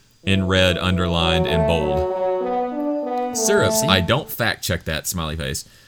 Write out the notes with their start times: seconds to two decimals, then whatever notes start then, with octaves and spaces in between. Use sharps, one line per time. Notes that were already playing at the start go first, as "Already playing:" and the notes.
0.24 E3
0.55 E3
0.86 E3
1.17 F#3
1.48 A3
1.79 F#3
2.10 F#3
2.40 B3
2.72 D4
3.03 B3
3.34 A3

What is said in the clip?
in red, underlined, and bold. Syrups, I don't fact check that smiley face.